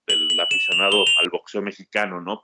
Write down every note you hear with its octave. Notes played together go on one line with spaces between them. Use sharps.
F#7
F#7
E7
F7
G7
F7